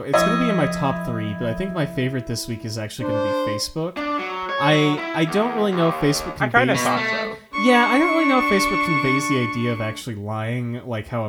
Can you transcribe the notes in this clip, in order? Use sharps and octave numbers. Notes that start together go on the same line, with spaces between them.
F2 C4 E4 D#5 C#6
D4 C5
D4
F#3
C#5
F#3
E4
E2
D#2
B2
A3
D4 C#6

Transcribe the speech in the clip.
It's going to be in my top three, but I think my favorite this week is actually going to be Facebook. I I don't really know if Facebook I kind of thought so. Yeah, I don't really know if Facebook conveys the idea of actually lying like how